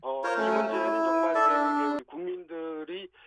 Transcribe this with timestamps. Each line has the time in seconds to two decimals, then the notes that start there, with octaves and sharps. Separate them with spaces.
0.24 F4 A#4 C5 C#5
0.37 A3 C#4
0.72 E4
1.35 A4 D5 E5
1.49 D4